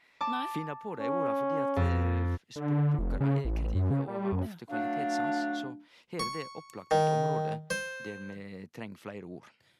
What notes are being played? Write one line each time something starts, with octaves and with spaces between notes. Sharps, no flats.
A5 D6
C#4
F2
D3
F1
C#3
A1
F#2
C#3
G3
F#2
F#3 A3 D4 F5
C#6
D#3
C5